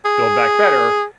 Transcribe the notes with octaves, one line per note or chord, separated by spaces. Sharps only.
G#4